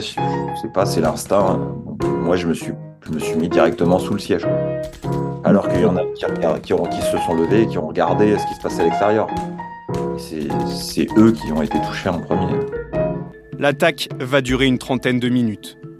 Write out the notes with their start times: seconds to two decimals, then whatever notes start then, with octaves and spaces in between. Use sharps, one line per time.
0.17 C#2 C#3 F3 G#5
0.33 A#5
0.48 G#5
0.78 C#2 C#3 F3
1.39 C#2 C#3 F3
2.00 C#2 C#3 F3 F4
2.61 G#2 D#3
3.21 G#2 D#3 G#4
3.51 F4
3.82 C#2 C#3 F3
4.43 C#2 C#3 F3 D#4
5.04 C#2 C#3 F3
5.64 C#2 C#3 F3 D#4
5.95 G#4
6.25 G#2 F3 A#4
6.86 G#2 F3 F5
7.01 D#5
7.16 G#5
7.30 A#5
7.47 C#2 C#3 F3
8.07 C#2 C#3 F3 G#5
8.37 G#5
8.67 G#2 F3 A#5
8.79 G#5
8.91 F5
9.02 G#5
9.28 G#2 F3 G#5
9.58 A#5
9.89 C#2 C#3 F3
10.50 C#2 C#3 F3 G#5
11.10 G#2 D#3 A#5
11.40 A#5
11.71 G#2 D#3 G#5
12.31 D#2 C#3 F3 G#5
12.52 G#4
12.72 A#4
12.92 D#2 C#3 F3 D#5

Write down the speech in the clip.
Je, ne sais pas, c'est l'instinct. Moi, je me, suis, me suis mis directement sous le siège. Alors qu'il y en a qui, se sont levés et qui ont regardé ce qui se passait à l'extérieur. C'est eux qui ont été touchés en premier. L'attaque va durer une trentaine de minutes.